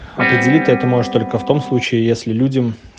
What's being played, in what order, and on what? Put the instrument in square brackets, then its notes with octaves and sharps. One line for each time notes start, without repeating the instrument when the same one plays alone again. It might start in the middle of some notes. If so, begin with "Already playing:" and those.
[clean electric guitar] G3 B3 C4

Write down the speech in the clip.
определить ты это можешь только в том случае, если людям,